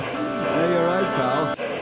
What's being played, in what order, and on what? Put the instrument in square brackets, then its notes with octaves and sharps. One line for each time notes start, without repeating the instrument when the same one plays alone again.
[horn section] C3 G3 A3 D4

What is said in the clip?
Yeah, you're right, pal.